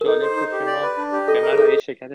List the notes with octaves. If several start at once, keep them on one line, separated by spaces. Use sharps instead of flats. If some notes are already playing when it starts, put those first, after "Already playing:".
A#4
D#4 A4
C5
D#4
G4
D5
B4
D4
G4
A4 D#5
A#4
G#4
D#4 A4